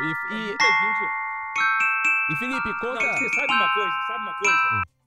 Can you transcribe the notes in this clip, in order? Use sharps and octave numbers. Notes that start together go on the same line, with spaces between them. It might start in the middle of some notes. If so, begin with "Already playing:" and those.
Already playing: A#5 D6 F6 A6 B6
A5 C#6 F#6 A#6 C7
C#6 E6 G6 C#7 D#7
D7 E7
D7 E7
A#5 D6 F6
C#7 D#7
C#7 D#7
D7 E7
G#5 C6 E6 G6 D#7 F7
B5 E6 G6 D7 E7